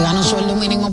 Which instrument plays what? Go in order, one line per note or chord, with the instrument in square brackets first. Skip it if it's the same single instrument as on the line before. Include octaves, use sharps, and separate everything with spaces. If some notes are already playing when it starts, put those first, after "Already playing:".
Already playing: [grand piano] C2 [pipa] G4
[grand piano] A3
A#2